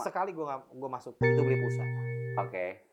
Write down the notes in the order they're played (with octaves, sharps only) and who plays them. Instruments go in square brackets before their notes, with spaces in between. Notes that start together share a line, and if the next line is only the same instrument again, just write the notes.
[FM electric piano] B2 G4 A#4 A6 C#7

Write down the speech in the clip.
sekali gue gue masuk itu beli pulsa Oke.